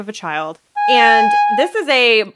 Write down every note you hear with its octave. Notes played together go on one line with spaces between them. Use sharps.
G#5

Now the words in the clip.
of a child. And this is a